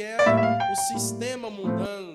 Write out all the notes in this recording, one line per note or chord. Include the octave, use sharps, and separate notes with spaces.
D5
A2 G3 A#3 E5
E5
F5
G5
G5
A2 G3 A#3
A2 F3 A3 C4